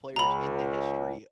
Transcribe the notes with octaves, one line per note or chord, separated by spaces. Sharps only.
C#2 A#5 B5